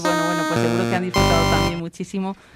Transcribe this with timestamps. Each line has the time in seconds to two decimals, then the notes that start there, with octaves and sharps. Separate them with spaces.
0.05 D#4
0.56 A#2
1.14 G1 G3 C6